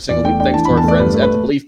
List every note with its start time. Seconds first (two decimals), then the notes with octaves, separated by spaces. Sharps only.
0.09 E2 D5
0.24 A3 G5
0.40 D4 G5
0.54 E3 A5
0.65 E2 B5
0.77 A5
0.84 A3 D5
0.99 G2 B4
1.14 A3
1.22 B4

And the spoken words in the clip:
single week, thanks to our friends at the Bleav